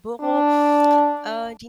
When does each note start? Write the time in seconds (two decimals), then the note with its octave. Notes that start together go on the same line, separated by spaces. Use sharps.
0.20 D4